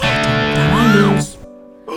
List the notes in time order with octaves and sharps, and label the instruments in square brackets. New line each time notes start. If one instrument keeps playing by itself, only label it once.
[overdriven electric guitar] D3 A3